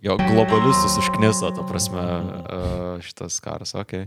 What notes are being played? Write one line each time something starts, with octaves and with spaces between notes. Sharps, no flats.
F#3 G4
C4 A#5 C6